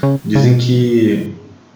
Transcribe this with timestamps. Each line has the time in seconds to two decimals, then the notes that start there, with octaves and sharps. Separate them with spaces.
0.03 C#3
0.35 C#3
0.45 B2